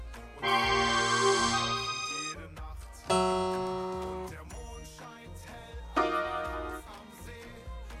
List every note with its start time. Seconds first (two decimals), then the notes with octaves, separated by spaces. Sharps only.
0.41 A#2 G4 C6 C#6 G6
1.52 D#6
3.10 F#3 E5
5.96 D#4 F4 F#4 A#4 D#5 D6